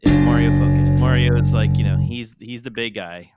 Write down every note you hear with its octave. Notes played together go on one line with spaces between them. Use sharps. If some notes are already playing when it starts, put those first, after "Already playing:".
F#1 F#3 D4